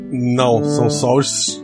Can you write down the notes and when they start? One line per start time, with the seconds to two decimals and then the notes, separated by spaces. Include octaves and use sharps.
0.52 D3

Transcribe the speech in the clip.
Não, são só os.